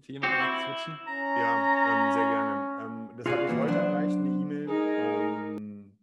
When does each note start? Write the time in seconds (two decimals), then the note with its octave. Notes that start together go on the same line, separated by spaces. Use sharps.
0.23 C4 F#4 G4
0.40 E4
1.07 C#4 A#5
3.26 F4 F#4 G#4 A4 D5 F5
3.47 E3 A#3 B3
3.68 F#3 B3 D4 C5 F#5
4.68 G#3 D#4 G#4 A#4